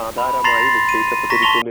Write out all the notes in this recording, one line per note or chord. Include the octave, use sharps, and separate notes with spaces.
B5
A#5 C6 A6 A#6 C7 F7
D#7
A#5 C#6 A#6 B6
A5 C6 C#6 F7 G7